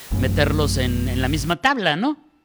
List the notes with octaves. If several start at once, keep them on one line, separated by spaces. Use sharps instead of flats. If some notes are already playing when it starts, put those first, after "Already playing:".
A1 F#2